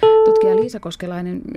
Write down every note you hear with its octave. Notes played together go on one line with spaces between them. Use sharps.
A4